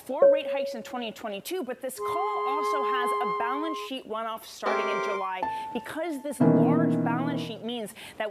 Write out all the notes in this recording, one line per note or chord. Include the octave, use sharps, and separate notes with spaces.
C#5
G#4 C6
A3 C4 C#4 G4 A#4 C6 D6
A5
B2 D#3 E3 A#3 C#4